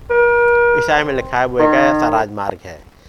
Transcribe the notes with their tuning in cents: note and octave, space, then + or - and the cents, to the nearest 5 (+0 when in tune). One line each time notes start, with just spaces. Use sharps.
A#4 +40
C4 +5
D#3 -35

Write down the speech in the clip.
ईसाई में लिखा है, वो एक ऐसा राजमार्ग है,